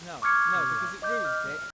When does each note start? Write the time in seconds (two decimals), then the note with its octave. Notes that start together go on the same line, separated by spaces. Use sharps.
0.22 C#6 D6 F6 G#6 C#7
1.02 D#5 D6 G6
1.25 F6